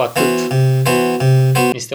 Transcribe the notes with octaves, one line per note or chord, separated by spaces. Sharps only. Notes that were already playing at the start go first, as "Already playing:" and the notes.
E3 B3 F#4 C5
C3
E3 B3 F#4 C5
C3
B3 F#4 C5